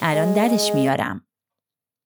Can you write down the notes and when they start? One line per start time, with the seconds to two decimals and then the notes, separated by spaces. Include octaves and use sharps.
0.13 G#3
0.47 G#3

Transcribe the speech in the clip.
الان درش میارم.